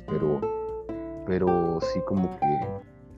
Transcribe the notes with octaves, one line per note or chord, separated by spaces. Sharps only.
G#3
A4
E4
G4
C5
F#3
G5
G2